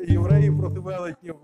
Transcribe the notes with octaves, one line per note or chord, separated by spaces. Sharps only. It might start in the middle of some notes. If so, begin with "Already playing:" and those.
G2
D3